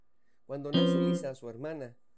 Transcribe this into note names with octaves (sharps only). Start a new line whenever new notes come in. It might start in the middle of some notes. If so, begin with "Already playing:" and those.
F3 C4 C#4 B4